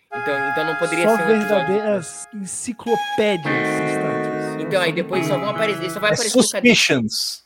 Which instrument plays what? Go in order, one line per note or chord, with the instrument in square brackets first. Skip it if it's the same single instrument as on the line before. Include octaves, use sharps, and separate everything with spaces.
[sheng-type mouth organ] G#4 F5 G#5
[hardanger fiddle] G#5
[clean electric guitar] D#3 A3 C4 [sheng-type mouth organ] D#4 F#4
[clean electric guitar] C#3 G#4 [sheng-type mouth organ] E5
[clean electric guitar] E3